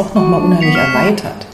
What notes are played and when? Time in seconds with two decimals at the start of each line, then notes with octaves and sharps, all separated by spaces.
0.16 F#4 C#6
0.39 D4
0.61 B3 B6 C#7 F7
0.75 F6 C#7 E7
0.93 A3